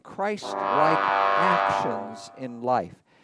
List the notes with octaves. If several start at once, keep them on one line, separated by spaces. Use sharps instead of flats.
G2 B2